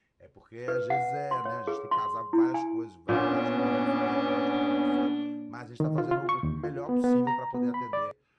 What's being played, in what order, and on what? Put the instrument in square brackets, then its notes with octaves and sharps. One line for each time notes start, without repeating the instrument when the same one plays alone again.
[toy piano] B4
F#5
C6
C#5
G#4
C6
E4
G#5
[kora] A#2 F4 [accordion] B3 C#4 [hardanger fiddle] D4
[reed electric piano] D#3
F4
F4
C#6
D#2
F4
B3
B3
A#5
B3
B5
D5